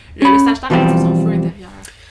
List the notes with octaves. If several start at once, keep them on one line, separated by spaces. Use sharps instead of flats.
C#4 B5
B2 E3 F3 G3 C4 G4